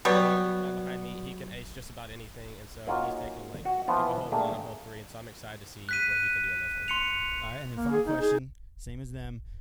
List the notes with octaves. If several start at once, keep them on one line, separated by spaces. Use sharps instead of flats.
F#3 G3 B3 C#5
A#3 C#4 D#4 F4 F#4
F#4
E3 F3 B3 F4
A3 A#3 D4 G4 G#4
F#6 B6 D#7
C6 C#7 F7
A#3
G#4
D#4
G#4